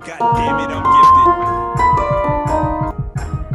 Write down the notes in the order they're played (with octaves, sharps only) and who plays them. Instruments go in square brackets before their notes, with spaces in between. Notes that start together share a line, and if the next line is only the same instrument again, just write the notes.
[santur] A#3
C#4
C6
F4
B5
D5
D4
D#4